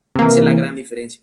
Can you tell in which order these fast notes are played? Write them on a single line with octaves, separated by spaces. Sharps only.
C3 A#3 E3